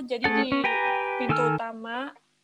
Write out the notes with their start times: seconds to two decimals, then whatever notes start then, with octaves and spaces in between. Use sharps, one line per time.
0.24 A3 G#4 A4 F#5
0.52 C#4
0.64 G4 B4 G5 G#5 A#5
1.29 D#3 A4 G#5 E6 F6